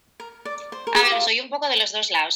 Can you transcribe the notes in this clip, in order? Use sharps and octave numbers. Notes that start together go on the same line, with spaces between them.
A#4
D5
C5
A#4
G#4
G4
F4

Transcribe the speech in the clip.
A ver, soy un poco de los dos lados.